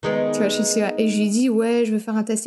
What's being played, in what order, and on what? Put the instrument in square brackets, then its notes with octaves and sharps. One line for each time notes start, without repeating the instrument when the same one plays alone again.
[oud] D#3 G#3 B3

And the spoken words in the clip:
Tu vois, je suis sûre. Et je lui dis, ouais, je veux faire un test.